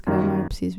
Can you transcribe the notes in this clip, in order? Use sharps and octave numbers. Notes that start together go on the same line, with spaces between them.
F#2 D#3 A#3 F#4